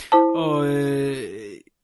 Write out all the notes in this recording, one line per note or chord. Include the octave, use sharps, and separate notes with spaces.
E4 C5 A5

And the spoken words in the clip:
Og øh,